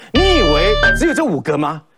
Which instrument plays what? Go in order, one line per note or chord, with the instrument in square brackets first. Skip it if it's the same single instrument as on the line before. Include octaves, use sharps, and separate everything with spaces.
[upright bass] D1 D3 [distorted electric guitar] D5
[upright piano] G6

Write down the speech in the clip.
你以为只有这五个吗？